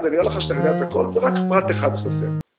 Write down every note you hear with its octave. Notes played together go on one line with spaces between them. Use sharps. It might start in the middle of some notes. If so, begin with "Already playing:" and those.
D#2
F3
F#2
F#3
G#2
D#3